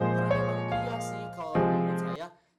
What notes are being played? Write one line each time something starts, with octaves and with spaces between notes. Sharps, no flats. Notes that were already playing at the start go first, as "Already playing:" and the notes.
Already playing: A#2 F3 G#3 C5
C#5
F5
C3 F3 G#3 C4